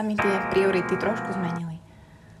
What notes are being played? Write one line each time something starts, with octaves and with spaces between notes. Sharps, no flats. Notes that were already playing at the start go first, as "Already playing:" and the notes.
B2 F3 G#3 A#3 C4